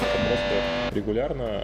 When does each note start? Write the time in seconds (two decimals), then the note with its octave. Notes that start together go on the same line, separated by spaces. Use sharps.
0.02 B3 D5